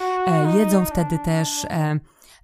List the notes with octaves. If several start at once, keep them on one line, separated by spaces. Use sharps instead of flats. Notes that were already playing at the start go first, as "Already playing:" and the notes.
Already playing: F#4
D#4
D4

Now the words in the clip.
E, jedzą wtedy też